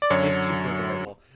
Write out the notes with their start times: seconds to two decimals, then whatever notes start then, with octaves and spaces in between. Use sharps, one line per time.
0.02 D5
0.10 F#2 D3 F#3 C#5